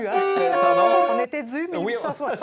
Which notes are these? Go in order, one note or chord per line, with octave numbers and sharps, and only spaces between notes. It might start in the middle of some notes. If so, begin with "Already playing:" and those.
G4 F#5
F4 C#5